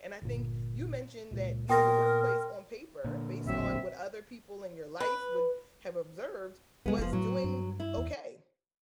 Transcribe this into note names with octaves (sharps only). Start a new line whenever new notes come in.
G1 A#2
C#2 A#2
A#2 B3 A#4 G5 C6 D#6 A#6
A#2 D3
E1 A1 F#3 C4 E5
B4
C2 G#3 B3
F1 E3 F3
A2 F#3
G2
E4
E2